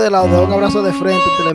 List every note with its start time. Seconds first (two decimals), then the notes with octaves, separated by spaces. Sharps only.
0.20 F#2
0.55 C#4
1.10 C#5